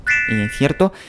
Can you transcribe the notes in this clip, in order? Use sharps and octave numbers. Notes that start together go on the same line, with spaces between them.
F#6 A6 B6 C7 D7 E7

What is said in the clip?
eh, cierto,